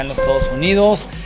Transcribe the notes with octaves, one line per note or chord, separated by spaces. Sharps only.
C5